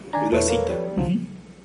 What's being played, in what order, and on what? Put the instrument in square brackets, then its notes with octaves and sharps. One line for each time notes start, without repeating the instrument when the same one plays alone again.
[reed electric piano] D#3 G#5 A#5 [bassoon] D4
[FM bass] E2 [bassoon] E4 [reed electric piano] A4 B4 C#5
[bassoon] A#3
G3
[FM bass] C2 [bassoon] F3 [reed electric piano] F#3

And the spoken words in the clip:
es la cita,